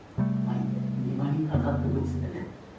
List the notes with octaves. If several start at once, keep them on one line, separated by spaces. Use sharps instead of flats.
C3 G3 A3
F2 C#3 A#3 B3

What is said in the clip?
巻いて庭に飾っておいてね